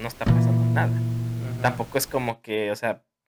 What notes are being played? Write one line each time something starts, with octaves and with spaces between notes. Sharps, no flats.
A#2 E3